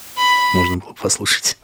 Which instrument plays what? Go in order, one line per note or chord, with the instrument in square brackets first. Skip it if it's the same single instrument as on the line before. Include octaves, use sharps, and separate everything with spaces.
[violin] B5